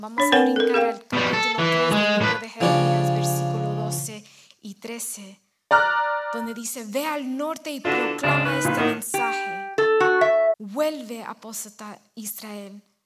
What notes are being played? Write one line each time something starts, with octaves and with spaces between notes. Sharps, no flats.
D4 C#5
C4 A#4 B4 C#5 F#5 G5
A4 A#4
G#4 A#4 F5 G5
B2 G3
A4
E3
G#3
A2 B4
C#3 F3 G3 C#4 D4
D5 A#5 F6 F#6
D3 E3 D4 F4 F#4
G#1 C#2 G#3 C4 D4
D#3 B4
A#1 A#2
A2 D#3 A#3 F#5
G4
A4
F#4
E5